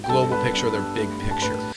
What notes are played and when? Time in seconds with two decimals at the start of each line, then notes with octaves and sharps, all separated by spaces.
0.04 G5
0.09 G2 A4 A5
0.31 B3 B4 B5
0.54 G2
0.76 G2
0.98 A3
1.20 A2
1.31 A5
1.42 A2 B4 B5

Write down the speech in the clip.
global picture, their big picture.